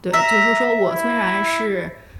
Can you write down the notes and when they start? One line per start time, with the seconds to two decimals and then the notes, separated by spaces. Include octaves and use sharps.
0.14 E5 A#5
0.90 E4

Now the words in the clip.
对，就是说我虽然是